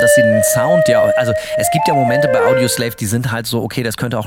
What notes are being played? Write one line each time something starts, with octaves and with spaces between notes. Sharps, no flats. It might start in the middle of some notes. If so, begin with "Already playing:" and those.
Already playing: D5
D#5
D#5
F5
A5
F5
D5
C5
A#4
C5